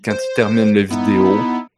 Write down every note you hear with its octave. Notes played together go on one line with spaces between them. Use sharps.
C5
B3 D#4 E4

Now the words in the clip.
quand il termine le vidéo,